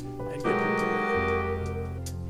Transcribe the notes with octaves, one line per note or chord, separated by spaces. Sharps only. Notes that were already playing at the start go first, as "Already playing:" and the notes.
F#3 G#3 F#4 G4 A#4 D#5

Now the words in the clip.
and get prepared.